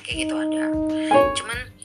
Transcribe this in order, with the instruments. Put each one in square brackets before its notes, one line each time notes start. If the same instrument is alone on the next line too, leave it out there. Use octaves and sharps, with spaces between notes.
[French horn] D#4
[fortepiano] C#5 G#5